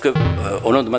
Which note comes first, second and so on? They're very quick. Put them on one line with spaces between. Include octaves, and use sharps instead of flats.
D#3 A#2 F2